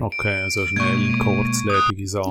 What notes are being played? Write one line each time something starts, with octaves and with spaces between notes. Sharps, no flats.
D7
B2 G#3 A#3 C#6 G#6
D#6 F#6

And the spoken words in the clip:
Okay, also schnell, kurzlebige Sachen.